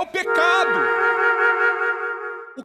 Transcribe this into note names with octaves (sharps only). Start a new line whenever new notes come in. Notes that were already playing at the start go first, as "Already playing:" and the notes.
F#4 G#4 A#4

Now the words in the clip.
o pecado. O